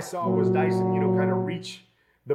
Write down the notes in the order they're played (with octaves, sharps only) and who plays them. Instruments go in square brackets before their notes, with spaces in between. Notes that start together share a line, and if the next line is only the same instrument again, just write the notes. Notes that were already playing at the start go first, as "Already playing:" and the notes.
[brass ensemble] A#2 F#3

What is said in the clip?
saw was Dyson, you know, kind of reach the